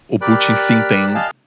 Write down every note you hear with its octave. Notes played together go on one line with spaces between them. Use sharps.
G4 A#4 D5 G5 B5 F#6
D#5 F5 G#5 A5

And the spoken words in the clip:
o Putin sim tem